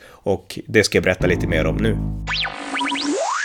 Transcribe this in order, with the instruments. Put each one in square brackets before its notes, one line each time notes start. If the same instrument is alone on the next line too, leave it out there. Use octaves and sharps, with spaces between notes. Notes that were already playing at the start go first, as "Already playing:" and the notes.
[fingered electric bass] G#1